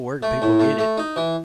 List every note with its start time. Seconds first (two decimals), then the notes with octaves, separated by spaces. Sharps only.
0.23 A3
0.42 A2
0.60 A3
0.79 A3
0.98 D#4
1.16 E3